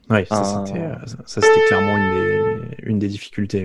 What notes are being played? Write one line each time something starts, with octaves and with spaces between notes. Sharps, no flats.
A4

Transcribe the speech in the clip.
Oui, ça, c'était clairement une des, une des difficultés.